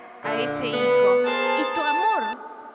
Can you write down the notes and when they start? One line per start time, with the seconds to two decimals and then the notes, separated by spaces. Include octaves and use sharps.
0.24 A#2 D3
0.72 B3
1.25 G#4 A#4 C5 A5
1.76 A5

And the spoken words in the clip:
a ese hijo. Y tu amor,